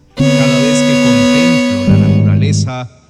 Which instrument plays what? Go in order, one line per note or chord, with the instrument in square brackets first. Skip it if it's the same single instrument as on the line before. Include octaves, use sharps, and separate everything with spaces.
[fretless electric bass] D3 C4 [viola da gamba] B3 C#5
[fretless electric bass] G#2 D#3 G3